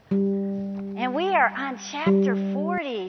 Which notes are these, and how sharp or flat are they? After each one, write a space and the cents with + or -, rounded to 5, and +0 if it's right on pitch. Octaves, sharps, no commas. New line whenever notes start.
G3 +10
G3 -5